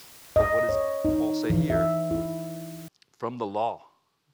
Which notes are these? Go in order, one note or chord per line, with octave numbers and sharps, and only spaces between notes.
D#5
C#5
D#4
E3
E5
E4